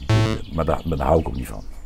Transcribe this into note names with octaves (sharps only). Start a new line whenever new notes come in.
A2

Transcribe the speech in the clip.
maar, daar, maar daar hou ik ook niet van.